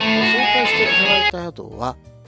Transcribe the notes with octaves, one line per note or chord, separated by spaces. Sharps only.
A2 A3
F#4
D#5 G#5
E2 A4
F#3 C#5
G#4